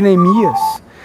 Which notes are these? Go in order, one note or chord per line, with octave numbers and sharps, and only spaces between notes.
D6
C#6
A#5
A5
G5
A5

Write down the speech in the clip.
Neemias.